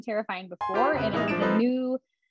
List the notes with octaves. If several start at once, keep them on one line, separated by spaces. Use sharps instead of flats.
G#5 C6
F4 G4 C5 B5
F1 C#3 C4 B4
A2 E3 G#3 A#3 B3 D#4
F3 D4 D7 E7
F3 C4 D#4 A4 B4 C5